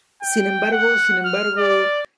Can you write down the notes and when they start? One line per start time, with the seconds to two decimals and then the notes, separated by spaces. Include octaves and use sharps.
0.23 G5
0.72 F#5
1.25 F6
1.58 D5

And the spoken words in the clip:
Sin embargo, sin embargo,